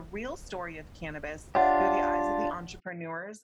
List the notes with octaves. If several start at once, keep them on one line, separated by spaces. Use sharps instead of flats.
D4 F4 G4 C#5 E5 F#5